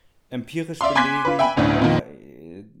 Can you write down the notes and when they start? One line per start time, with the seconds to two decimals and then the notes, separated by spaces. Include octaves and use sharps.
0.81 D5 E5 F5 C6
0.95 G#5 C6 D6 F#6 G#6 B6
1.25 F4 B4
1.39 E5 G5 G#5 B5
1.56 F#1 D2 A2 D4
1.79 F2 A#2 D#3